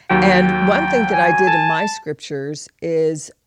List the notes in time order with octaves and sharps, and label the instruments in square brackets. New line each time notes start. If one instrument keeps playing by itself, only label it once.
[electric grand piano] D#2 F#3 [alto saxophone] G5
[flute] G#5
[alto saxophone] A5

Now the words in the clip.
And one thing that I did in my scriptures is